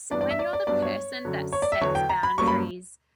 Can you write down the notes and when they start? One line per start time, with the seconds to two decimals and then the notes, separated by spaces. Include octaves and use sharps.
0.11 G2 E3 B3 D4 D5
0.21 D5
0.30 E5
0.39 D5
0.53 D5
0.67 G2 F#3 B3 D4 D5
0.82 C#5
1.25 F#2 D3 F#3
1.53 C#5
1.62 D5
1.72 E5
1.81 E2 D3 F#3 C#5
1.95 G5
2.09 A#5
2.23 B5
2.38 G2 F#3 A#3 C#4 C#6
2.47 B5